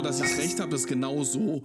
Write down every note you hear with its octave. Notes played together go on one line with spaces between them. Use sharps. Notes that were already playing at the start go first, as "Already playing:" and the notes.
Already playing: C3 F3
A#6 C#7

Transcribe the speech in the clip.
dass ich recht habe, dass genau so.